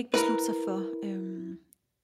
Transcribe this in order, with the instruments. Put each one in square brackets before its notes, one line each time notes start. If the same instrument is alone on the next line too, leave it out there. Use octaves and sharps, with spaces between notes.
[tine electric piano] E4 [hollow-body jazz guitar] A#4 B4